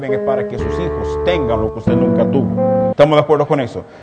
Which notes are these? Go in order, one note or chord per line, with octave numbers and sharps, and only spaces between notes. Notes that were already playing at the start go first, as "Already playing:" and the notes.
G#3
D2 A3
A2 E3 F#3 A#3
C4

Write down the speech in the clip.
bien es para que sus hijos tengan lo que usted nunca tuvo. ¿Estamos de acuerdo con eso?